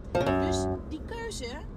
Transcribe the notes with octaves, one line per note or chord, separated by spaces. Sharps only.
F3
C#3
F#2